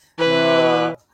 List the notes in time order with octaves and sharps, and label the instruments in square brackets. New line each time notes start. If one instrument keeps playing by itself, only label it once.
[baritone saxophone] E3 [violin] B4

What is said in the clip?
na,